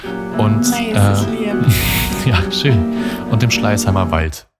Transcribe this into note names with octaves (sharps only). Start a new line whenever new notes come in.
A#2 F#3 C#4 G4
C#3 E3 A#3
G2 F#3 B3
D2 C#3 E3 B3
B2 A#3 E4 G4
E3 B3 F#4
F#2 C#3 F#3
E2 B2 G3 C#4
G2 F#3 C#4 G4
E3 G3 A#3 E4 G4
F#2 D3 F#3 B3 D4
A#2 G3 C#4 E4
D3 A#3 D4 G4
C#3 E3 G3 C#4